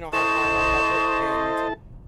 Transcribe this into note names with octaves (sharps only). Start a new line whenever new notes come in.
E4 A4 C5 D#5 A5 C#6 E7